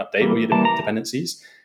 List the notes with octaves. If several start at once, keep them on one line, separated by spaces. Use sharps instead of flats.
E3 G3 A#3
E3 G3 A#3 A5
A#5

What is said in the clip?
update all your de- dependencies,